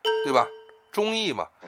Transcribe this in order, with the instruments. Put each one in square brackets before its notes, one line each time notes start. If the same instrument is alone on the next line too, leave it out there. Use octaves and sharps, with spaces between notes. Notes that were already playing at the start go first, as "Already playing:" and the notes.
[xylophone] A4 A#5 G6